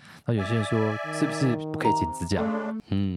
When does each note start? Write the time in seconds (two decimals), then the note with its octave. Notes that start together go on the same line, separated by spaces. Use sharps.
0.38 D5 E5 G#5
1.06 D#3
1.85 C3 A#5
2.34 C#3 G#3 A3 D4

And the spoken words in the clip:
那有些人说是不是不可以剪指甲，嗯。